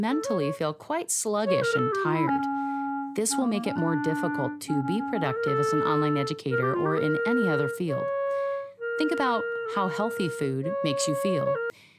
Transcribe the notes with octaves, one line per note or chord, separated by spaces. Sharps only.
A4
C#5
C#5
C#5
A#4
A#4
A4
G4
F4
E4
C#4
C#4
C#4
A#3
A#3
C#4
D4
C#4
C#4
C#4
C#4
A4
A#4
A4
A#4
G4
F4
G4
A#4
C#5
A#4
A4
A#4
C#5
C#5
A#4